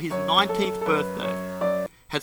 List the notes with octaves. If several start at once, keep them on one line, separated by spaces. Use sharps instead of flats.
F#2 C#5
F#2 A4
A4
F#2 B4
F#2 C#5
F#2 D5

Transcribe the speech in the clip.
his 19th birthday had